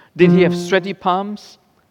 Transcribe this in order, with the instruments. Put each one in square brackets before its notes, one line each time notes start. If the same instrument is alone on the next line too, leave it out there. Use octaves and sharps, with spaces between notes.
[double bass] F3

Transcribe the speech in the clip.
Did he have sweaty palms?